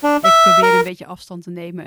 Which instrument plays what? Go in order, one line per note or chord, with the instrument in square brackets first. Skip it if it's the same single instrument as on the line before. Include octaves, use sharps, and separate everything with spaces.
[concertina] D4
E5
A#4